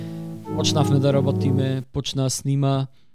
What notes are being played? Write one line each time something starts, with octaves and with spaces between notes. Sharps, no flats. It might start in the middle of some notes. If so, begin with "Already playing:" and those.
Already playing: A2 E3
G#2 D#3 F#3 A4
G#4
G#2 F#3 A3
A3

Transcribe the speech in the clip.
Почнавме да работиме, почна да снима.